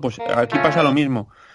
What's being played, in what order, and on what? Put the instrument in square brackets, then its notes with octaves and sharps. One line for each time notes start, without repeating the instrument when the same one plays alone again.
[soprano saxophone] A#3
[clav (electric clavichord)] A3 C#4 [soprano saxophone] F4
[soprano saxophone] D5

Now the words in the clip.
Pues aquí pasa lo mismo.